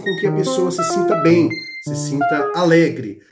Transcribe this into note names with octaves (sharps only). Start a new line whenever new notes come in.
A#6
D#3
C4
E5
F4
E5
A#2
C7
D3
F5
G#4